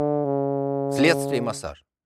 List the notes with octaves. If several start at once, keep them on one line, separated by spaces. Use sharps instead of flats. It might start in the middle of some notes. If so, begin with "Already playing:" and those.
Already playing: D3
C#3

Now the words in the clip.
вследствие массажа.